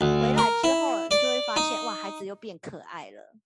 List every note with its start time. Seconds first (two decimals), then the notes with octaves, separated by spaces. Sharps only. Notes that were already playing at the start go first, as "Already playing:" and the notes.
0.01 D2
0.38 A#4
0.64 E4
1.11 D5
1.56 D#4